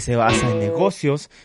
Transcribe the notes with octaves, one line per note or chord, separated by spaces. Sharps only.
F#3
A2
E3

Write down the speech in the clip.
se basa en negocios,